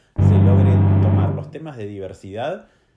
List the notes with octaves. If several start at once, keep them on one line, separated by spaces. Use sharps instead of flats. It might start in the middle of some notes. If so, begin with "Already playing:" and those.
G2 D3 E3 G3